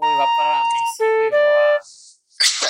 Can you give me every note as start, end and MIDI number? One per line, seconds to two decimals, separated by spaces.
0.01 0.89 82
0.99 1.27 69
1.31 1.75 74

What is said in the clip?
güey, va para Messi, güey, o a.